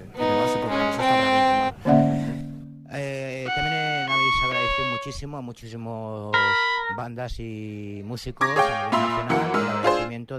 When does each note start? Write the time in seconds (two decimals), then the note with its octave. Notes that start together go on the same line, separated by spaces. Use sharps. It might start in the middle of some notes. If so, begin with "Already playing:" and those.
0.15 B3 D#4
0.69 G#3 C#4
1.00 C4 G5
1.85 D3 A#3 C#4 D5 E5 F#5
3.46 F#5
4.09 C#6
4.53 C#5
6.34 A#4 B5
8.41 C#6 D6 G#6 A#6
8.56 G#4 C#5 F5 G5
8.92 A#2 F4 E5 B5 C6 F7
9.29 F#2 E3 A#3 F#5 C#7
9.54 G#2 A#4 E6 F6
9.83 D4 F4 G#4 C5